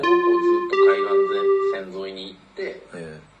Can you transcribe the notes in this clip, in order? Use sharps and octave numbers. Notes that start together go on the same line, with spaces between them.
F4
G4